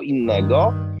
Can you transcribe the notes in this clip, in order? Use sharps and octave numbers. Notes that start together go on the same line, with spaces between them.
G2 D#3